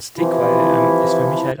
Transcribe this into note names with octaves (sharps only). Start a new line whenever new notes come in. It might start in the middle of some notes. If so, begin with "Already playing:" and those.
C3 E3 F3 E4